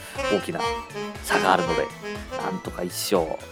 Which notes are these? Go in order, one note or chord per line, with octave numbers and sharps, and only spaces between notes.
C#4
C4
A#3
G#3
G#3
C4
A#3
G#3
C4
A#3